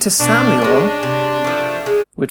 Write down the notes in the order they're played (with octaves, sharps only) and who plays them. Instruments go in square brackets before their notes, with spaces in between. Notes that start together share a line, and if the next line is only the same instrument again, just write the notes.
[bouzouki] B2 [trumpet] D4
[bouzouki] G#3 C#4 [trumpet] D4
[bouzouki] C3
F3 A3
G#3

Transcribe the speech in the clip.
to Samuel would